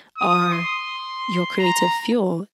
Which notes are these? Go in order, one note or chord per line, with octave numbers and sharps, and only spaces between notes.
D#6
C6
A#5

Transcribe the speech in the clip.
are your creative fuel.